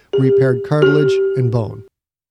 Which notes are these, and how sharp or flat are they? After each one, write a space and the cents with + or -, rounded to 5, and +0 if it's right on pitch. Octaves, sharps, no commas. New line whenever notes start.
G4 +25
G4 -15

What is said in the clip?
repaired cartilage and bone.